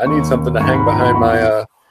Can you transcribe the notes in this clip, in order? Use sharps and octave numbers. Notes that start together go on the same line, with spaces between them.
D#2 C#6
D#2
G#2 C#6
B5
A#1 A#5
B5
E2 C#6